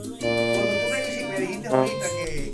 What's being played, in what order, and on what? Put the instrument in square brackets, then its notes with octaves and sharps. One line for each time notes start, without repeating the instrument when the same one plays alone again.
[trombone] A#2 [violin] D5
[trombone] C3 [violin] C5